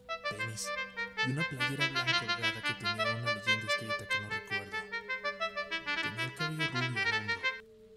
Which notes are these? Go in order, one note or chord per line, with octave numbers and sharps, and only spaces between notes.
E5
D5
C5
D5
C5
A#4
A4
C5
D4
E4
F4
E4
F4
F4
E4
D4
F4
E5
D5
D5
C5
D5
D5
C5
A4
G4
A4
A#4
C5
D5
E5
D5
E4
D4
E4
D4
E4
F4
E4
F4
E4
G4
A#4
A4
A#4
C5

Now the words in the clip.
tenis y una playera blanca holgada que tenía una leyenda escrita que no recuerdo. Tenía el cabello rubio al hombro.